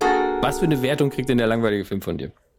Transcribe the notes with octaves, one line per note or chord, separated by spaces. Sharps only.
A#3 D4 F#4 G#4 A4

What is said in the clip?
Was für eine Wertung kriegt denn der langweilige Film von dir?